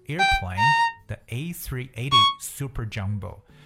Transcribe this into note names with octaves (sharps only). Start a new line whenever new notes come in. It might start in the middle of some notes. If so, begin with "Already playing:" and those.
G5
A#5
C#6